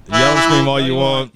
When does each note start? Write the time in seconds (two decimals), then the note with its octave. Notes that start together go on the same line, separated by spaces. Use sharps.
0.12 E3 E4
0.35 E3 E4
0.49 E4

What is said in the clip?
Yell and scream all you want.